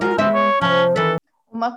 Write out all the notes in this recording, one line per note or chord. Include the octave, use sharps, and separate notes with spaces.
G#3 F4 F#4 A#4
G#3 B3 C4 E5
C#5
C3 F3 C#4
D#3 E3 A4 B4